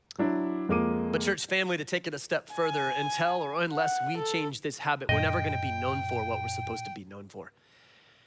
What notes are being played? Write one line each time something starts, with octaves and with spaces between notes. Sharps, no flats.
F#3 D4 E4
F2 G#3 A#3 D6 D#7
G#5
F#5
A4
F#2 A#2 D#5 G5